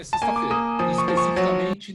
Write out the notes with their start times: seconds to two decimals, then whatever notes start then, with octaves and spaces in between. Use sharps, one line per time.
0.13 A5
0.22 A#3 G#5
0.36 D6
0.51 A#3 D#6
0.79 F3 D#6
0.98 C#6
1.08 F3
1.17 C#6
1.36 F#3